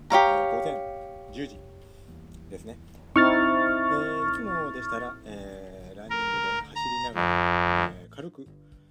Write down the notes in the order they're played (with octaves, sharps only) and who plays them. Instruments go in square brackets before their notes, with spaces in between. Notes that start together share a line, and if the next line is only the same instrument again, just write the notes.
[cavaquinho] G4 C#5 F5 A#5
[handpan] C4 D#4 E4 [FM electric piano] C#6 F6 A6
[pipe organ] A#4
A#5
F2